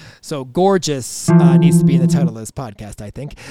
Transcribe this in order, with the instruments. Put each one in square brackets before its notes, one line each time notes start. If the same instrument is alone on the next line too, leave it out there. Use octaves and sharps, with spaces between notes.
[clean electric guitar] E3 F3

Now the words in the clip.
So gorgeous uh, needs to be in the title of this podcast, I think.